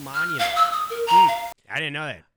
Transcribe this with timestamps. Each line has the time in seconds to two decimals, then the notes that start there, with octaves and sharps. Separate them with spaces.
0.14 F6
0.39 F5
0.56 E6
0.73 D#6
0.90 A#4
1.07 A#5
1.28 F5